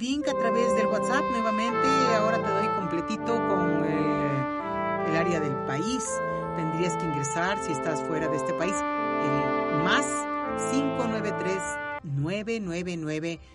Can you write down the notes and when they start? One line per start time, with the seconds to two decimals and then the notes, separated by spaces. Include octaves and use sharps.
0.23 E2 C3 G3 C5
0.96 C5
1.68 A2 E3 G3 A4
2.05 C5
2.41 A4
2.78 D4
3.15 G2 D3 A3 D4
3.87 D4
4.60 A2 E3 G3 E4
4.97 G4
5.33 A4
6.06 E2 E3 A3 C5
6.42 A4
7.52 C3 A3
8.24 C5
8.61 D4
8.97 C3 A3
10.43 A2 E3 A3 C4
11.16 D4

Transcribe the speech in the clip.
link a través del WhatsApp nuevamente. Ahora te doy completito con el, eh, el área del país tendrías que ingresar si estás fuera de este país el más 593 999